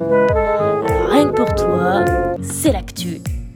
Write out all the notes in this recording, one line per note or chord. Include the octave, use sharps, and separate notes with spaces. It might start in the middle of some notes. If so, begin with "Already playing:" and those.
Already playing: E3
G#3 B4
G#3
A4
G#3
G#4
A2
C2 A4
F4
B2
G#4
G#3
A4
G#3
D2 G#4
F3
D2 F4
F3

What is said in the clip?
Alors rien que pour toi, c'est l'actu